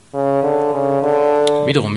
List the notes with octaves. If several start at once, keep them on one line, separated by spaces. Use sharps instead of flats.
C#3
D3
C#3
D3